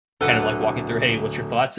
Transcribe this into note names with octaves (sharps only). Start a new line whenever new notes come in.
D1 D3 A3 A4 B4 F#5